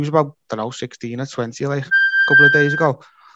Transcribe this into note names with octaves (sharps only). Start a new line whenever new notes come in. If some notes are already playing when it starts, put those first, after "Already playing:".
G6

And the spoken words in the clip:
was about I don't know sixteen or twenty like a couple of days ago,